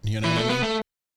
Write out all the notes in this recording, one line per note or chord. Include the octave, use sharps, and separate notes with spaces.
E3
A3
B3
A3